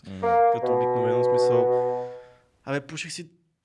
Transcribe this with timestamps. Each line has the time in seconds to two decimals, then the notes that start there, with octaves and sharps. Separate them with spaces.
0.23 A#3
0.62 B2